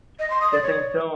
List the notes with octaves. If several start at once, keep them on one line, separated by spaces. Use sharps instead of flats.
D#5
C6
D#6
D5
C#5